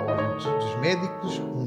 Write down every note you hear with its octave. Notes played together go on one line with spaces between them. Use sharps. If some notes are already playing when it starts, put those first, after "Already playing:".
Already playing: D#3 F#3 A3 C#5
D#5
C#5
A4
C3 D#3 F#3 A3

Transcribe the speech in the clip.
Ordem dos Médicos, um